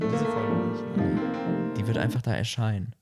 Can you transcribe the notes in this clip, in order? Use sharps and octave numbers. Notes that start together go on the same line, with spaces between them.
A#1 A2 F3 A3
A#3
A3
G3
A#1 A2 F3
F2 C3 D#3 F3 A3 D#4
C4
A#3
C4
F2 C3 D#3 A3 D#4
D#3 A3 D4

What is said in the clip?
für diese Folge nicht. Ne? Die wird einfach da erscheinen.